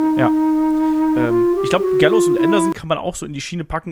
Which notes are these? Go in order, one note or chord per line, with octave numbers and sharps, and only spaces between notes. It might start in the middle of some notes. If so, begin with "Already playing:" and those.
Already playing: D#4
F4
G4
F#4
F4
E4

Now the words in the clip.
Ja. Ähm, ich glaube, Gallows und Anderson kann man auch so in die Schiene packen.